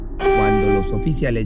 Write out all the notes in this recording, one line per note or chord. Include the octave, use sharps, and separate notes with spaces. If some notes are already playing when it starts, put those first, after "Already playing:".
G4